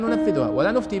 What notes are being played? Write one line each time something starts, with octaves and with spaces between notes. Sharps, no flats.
D#4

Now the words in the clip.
ننفذها ولا نفتي